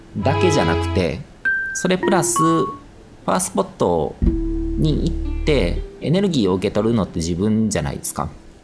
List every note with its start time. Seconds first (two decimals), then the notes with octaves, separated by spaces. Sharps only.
0.23 G2 E4 G#4
0.66 F2
1.45 G6
2.03 F4
2.36 C#6
4.22 D1 E4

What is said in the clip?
だけじゃなくてそれプラスパワースポットに行ってエネルギーを受け取るのって自分じゃないですか。